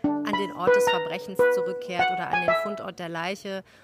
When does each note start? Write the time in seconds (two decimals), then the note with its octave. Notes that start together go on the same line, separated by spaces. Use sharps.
0.04 D4
0.33 B5
0.67 B4
0.87 A#5
1.39 B4
1.99 F#5
2.33 G#5
2.48 E5